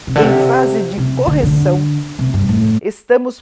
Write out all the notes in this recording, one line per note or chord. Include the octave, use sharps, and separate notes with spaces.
C3
D3
C3
C3
D3
D3
C3
G2
A2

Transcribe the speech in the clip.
em fase de correção, estamos